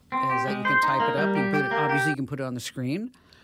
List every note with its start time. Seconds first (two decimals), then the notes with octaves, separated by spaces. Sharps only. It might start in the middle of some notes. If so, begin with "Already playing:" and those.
0.12 C4
0.30 G4
0.47 G#3
0.65 C5
0.83 D#4
1.00 A#3
1.18 G3
1.35 G4
1.54 G4
1.71 A#3
1.89 G4